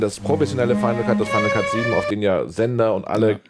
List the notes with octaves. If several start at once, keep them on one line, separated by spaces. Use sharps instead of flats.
G2
G#3
C#5
D5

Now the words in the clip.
das professionelle Final Cut, das Final Cut 7, auf den ja Sender und alle Ja.